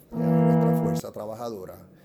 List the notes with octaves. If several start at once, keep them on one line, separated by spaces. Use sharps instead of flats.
E3 A#3